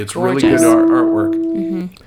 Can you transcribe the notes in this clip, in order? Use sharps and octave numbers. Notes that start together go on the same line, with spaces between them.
E4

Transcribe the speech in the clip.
it's really good art, artwork. Mm-hmm.